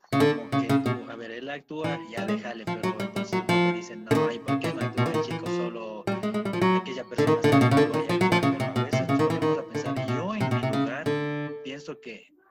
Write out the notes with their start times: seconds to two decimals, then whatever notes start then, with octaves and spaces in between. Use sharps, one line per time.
0.12 C#3
0.20 D3
0.52 C#3
0.69 C#3
0.86 B2
1.84 E3
2.17 G3
2.28 G#3
2.67 F3
2.83 F#3
3.00 G3
3.16 G3
3.33 F#3
3.49 F3
4.11 D3
4.15 D#3
4.48 C#3
4.64 E3
4.81 B2
4.97 B2
5.06 E3
5.14 D#3
5.31 E3
5.46 F3
6.07 G3
6.12 F#3
6.23 G#3
6.34 G#3
6.45 G3
6.53 F3
6.61 F#3
7.18 D3
7.27 D#3
7.44 D3
7.52 C#3
7.61 B2
7.71 C#3
7.77 D3
7.94 D#3
8.09 F3
8.21 F#3
8.32 F3
8.43 C#3
8.60 C3
8.76 B2
8.93 C3
9.09 C#3
9.19 D#3
9.30 E3
9.42 D#3
9.75 D3
9.85 C#3
9.96 C3
10.08 B2
10.40 C3
10.51 B2
10.63 C3
10.73 C#3
11.06 D3